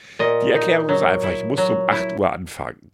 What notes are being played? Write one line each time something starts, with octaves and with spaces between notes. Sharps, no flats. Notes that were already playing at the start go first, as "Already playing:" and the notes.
A#2 D#5
D#4
F#3
E4
F#3
E4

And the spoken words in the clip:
Die Erklärung ist einfach, ich musste um 8 Uhr anfangen.